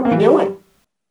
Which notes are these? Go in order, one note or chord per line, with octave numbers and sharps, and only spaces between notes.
A#3
E3
G3